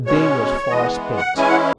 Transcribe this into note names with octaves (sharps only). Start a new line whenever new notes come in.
B2 G#3 C#4 C#5
E3 G#3 B3 D#5
F#5
E3 G#3 C#4 E4 G#5
F#5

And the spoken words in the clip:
day was far spent.